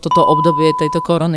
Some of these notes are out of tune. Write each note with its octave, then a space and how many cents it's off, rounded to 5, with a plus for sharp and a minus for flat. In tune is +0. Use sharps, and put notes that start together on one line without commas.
B5 +20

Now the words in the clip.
toto obdobie tejto korony